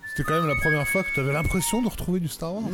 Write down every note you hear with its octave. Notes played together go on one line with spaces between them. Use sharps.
A6
D#6
C#7
G#6
C#7
A#5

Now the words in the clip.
C'était quand même la première fois que tu avais l'impression de retrouver du Star Wars.